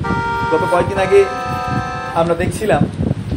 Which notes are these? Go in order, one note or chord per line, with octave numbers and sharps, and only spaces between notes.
G4 A#4
B3 C4 C5 A5